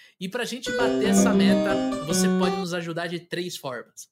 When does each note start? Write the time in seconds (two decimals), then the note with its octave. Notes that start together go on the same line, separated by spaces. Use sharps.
0.66 B4
0.79 C3
1.04 G2
1.17 F2
1.33 C2
1.48 D#3
1.70 C3
1.92 D5
2.10 F#3
2.43 G4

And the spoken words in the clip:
E para a gente bater essa meta, você pode nos ajudar de três formas.